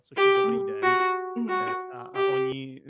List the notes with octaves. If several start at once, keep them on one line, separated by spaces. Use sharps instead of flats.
G4
F#4
F#4
G4